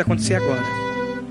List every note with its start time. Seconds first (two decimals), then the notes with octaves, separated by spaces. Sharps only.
0.07 A2
0.36 B4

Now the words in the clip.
acontecer agora,